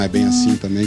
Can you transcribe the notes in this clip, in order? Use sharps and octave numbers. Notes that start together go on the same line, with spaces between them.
B3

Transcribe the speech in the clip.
é bem assim também